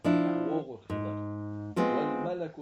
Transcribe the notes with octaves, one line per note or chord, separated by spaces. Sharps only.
F3 D4 E4
G#2
G#3 B3 C4 F4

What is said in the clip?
دينا وغر خلر والملك